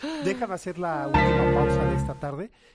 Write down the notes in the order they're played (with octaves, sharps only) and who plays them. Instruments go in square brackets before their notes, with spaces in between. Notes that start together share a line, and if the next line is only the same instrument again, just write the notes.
[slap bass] C#2 C3 [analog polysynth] F3 [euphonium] A#4 [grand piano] A5 B6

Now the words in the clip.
Déjame hacer la última pausa de esta tarde.